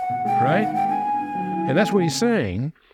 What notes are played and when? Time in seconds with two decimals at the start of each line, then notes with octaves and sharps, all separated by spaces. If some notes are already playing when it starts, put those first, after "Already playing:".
Already playing: F#5
0.10 B2
0.25 G#3 G5
0.41 D#3
0.46 F5
0.56 B3 F#5
0.72 G#3 G5
0.88 D4 G#5
1.04 B3
1.19 D4
1.35 F#3
1.51 E3
1.66 A3
1.82 C4
1.98 C#3